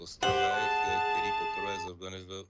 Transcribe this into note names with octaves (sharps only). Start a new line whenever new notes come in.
G4 C5 F#5
G#4 A5